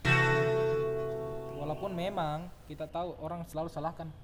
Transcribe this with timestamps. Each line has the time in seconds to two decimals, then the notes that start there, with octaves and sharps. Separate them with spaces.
0.05 C3 E3 A3 F#4